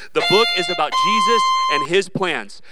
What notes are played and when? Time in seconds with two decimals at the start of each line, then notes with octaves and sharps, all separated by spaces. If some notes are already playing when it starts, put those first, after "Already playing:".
0.20 F5
0.92 C6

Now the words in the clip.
The book is about Jesus and His plans.